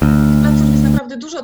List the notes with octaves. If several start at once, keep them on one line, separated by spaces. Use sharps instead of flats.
D2